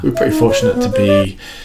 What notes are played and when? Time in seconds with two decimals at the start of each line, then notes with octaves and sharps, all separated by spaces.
0.15 E5
0.28 D#4
0.49 C#5
0.62 B4
0.75 B3
0.92 C5
1.07 D5